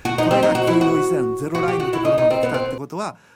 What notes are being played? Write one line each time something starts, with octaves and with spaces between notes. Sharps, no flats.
F#4
D#4
C4
D#4
F#4
E4
F#4
F#4
G4
F#4
E4
D#4
D#4
C4
B3
C4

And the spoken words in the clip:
これが黄色い線、ゼロラインのところまで来たってことは、